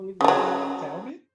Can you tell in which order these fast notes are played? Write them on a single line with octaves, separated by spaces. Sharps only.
C#3 A3 F#3